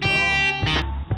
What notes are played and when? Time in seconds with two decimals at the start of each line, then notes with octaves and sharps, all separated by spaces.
0.02 G4
0.66 D#3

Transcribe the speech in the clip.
Mom,